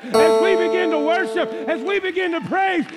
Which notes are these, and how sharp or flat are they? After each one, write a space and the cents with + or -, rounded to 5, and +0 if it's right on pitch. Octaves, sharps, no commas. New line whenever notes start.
A3 +15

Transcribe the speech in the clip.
as we begin to worship, as we begin to praise,